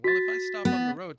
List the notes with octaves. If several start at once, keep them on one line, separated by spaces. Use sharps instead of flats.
F#4 A6 B6
B3